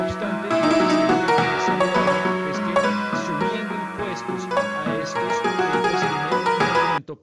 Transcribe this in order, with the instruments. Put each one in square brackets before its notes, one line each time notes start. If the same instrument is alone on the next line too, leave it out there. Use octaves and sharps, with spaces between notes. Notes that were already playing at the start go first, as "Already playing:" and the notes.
Already playing: [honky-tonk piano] E3 F#3 E4
G#2
A#2 E4
D#4
E4
F#3
D#4
E3 F#4
A#4
E2
F#3
C#5
F#2 B4
C#5
F#3
G#2
C#5
G#2 B4
E3
F#3 A#4
F#2
A#2
F#3
B4
G#2 C#5
E3
A#2 A#4
A#4
F#3 G#4
F#4
F#3 A#4
G#4
F#4
E2 G#4
F#3 B4
A#4
E2 G#4
B4